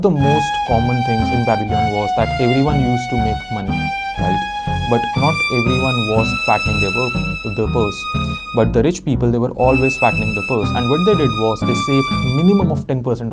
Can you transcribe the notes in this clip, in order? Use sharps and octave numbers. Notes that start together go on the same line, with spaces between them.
G2 E3 A3 G#5
E1 D#2 D3 G5
E2 B2 G#3 C4
F2 C3 E3 F#5
D2 C3 D#3 F5
C2 A#2 G3 A#3 F#5
C#2 C#3 F#3
D#2 D#3 G3 B3 G5
A1 G2 E3 G#5
F#1 F2 C#3 F3 G#5
G#2 D#3 F#3 D6
F#1 E2 C#3 F#3 D#6
C2 A#2 G3 B3 E6
F#1 F#2 D3
G#1 G2 D#3 F#3
D#2 D#3 F#3 D#6
D#2 C#3 F3 A3
A#1 A#2 F3
B1 B2 F#3
C2 B2 G#3 C#4 E6
G1 G2 E3
E2 B2 G3 C4 D#6
D2 C3 D#3
G#2 F3 G#3 C#4 D6
B1 A2 E3 G#3
F2 C#3 F#3 A3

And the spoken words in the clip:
the most common things in Babylon was that everyone used to make money, right? But not everyone was fattening their the purse. But the rich people, they were always fattening the purse. And what they did was they saved minimum of 10%